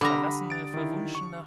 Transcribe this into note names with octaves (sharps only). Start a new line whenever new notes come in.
D3 G3 A#5 B5 D#6 A#6
A6 D7
D#3 E4
C#6